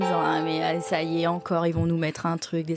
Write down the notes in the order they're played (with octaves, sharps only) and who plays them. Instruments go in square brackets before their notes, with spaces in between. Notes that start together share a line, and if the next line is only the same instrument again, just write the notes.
[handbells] A4 C5 G5 G#5 A#5